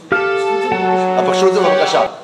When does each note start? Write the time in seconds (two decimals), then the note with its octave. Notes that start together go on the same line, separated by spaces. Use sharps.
0.12 G4 A4 F5 F6
0.72 F#3 F#5 A5
1.59 G4 C#5 F#5